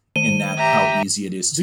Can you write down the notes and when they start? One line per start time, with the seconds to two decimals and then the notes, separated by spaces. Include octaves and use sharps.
0.16 D#3 D#7 G7
0.58 G4 E5 A#5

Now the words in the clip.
in that how easy it is to.